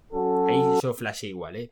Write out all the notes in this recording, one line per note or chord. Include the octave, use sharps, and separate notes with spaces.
F#3 C#4 F#4 A4